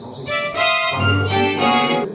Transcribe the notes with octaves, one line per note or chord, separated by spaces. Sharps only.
D5 E5
E5 F5 C6 D#6
G2 A#2 F6
D4 G4 A4 G5
A#3 B3 C#4 F#4 G#4 C#5